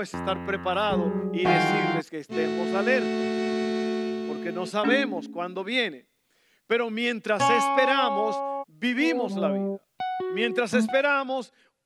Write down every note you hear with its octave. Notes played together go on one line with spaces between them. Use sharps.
F2
F#3 G3 G#4
D#3 E3 D#4 F4 F#4 F5 G5 G#5
A3 F#4
A3 C#4 D4 G#4
C#4
B3
G3
F#5
F#4
A3
F#5